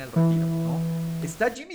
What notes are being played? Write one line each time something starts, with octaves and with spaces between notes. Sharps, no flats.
E3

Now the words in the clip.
el retiro, ¿no? Está Jimmy